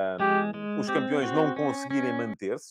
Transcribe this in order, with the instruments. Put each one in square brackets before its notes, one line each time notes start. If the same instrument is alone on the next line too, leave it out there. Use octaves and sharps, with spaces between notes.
[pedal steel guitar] G#3 [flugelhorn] G4
[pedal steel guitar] G#3
[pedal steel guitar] C4 [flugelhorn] G4
[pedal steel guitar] C4 [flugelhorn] F#4
[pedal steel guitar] C#4
C#4